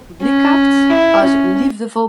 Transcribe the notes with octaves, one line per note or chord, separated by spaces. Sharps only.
C#4
E4
C#4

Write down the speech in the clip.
publiek hebt, als je een liefdevol